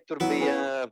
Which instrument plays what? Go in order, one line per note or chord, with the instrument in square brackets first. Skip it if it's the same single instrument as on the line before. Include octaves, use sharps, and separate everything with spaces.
[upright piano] F#3 [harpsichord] B3 E4
[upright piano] C#4 G#4 B4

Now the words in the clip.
Tur bija